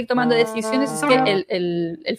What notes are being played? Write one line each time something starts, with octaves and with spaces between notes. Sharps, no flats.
D#3
A3
A3
D#3
D4
D#3 C4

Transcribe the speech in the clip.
ir tomando decisiones, es que el,